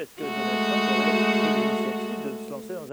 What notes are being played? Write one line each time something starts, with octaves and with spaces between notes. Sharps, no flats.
G#3 A3 F#4